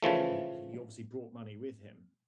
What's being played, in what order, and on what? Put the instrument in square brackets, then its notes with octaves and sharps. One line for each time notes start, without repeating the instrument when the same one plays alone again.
[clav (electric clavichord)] C#3 E3 F3 A3